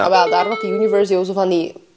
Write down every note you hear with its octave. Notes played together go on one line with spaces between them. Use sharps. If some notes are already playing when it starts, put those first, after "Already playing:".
B4
A4
G#4
A4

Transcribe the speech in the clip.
maar wel, daar wat de universe zo van die